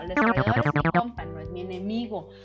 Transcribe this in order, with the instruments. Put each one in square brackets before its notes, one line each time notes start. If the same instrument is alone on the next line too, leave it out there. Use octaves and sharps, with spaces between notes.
[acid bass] D4
A3
A#3
C3
A2
A#2
D3
D3
E3
F3